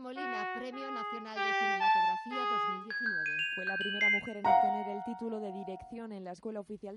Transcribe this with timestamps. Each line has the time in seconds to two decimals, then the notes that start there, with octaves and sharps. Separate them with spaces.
0.16 F#4
0.73 G#4
1.36 G4
1.80 A5
2.31 G#4
2.90 G#6
3.06 G6
3.26 D#7
3.39 F7
3.67 G6
3.81 F#7
4.01 C7
4.45 F5 F#5 A#5